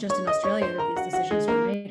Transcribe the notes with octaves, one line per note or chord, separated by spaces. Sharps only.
C#5 C#6
D#5 D#6
C#5 C#6
C5 C6
A#4 A#5
F#4 F#5
F#4 F#5
G#3 G#4
A#3 A#4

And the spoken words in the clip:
just in Australia that these decisions were made,